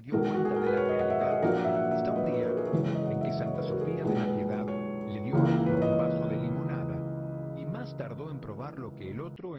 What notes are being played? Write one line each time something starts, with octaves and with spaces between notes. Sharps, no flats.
B1 B2 G#3 A#4
F#4
G#4
A#4
B4
C#5
D#5
F#5
E5
D#5
G#4
A#1 A#2 F#3 A#3 A#4
F#5
E5
F#5
E5
D#5
B4
C#5
B4
A#4
F#4
G#4
C#5
F#1 F#2 E3 G#3 B4
C#5
D#5
F#5
E5
D#5
C#5
B4
A#4
F#4
G#4
B1 A#2 G#3 B4
B4
C#5
C#2 C#3 E3 A#3
B4
C#5
D#5